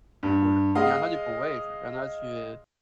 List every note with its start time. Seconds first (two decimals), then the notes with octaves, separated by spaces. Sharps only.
0.23 G2
0.75 G#3 D#5 F5